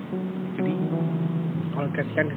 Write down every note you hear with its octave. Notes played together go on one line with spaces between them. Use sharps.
F#3
F#3
E3
D#3
E3
C#3
G#2
A2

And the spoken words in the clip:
itu di kalau kasihkan ke